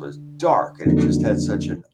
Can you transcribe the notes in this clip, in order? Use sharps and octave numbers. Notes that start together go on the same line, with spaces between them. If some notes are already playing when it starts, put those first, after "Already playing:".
Already playing: D3
F2 D3 F#3 A#3 D#4